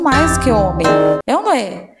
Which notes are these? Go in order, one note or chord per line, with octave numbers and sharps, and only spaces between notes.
G1 F2 C4 G4 A6
C#2 D#3
D#3 C4 D#4 E4 G#4 C5 D5